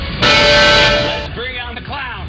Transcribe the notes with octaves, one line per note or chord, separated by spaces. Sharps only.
B1 A3 D5